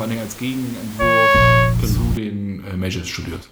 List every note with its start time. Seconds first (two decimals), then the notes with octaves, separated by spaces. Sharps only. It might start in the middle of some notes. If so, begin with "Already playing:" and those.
1.02 E3 C#5
1.34 F1 A#1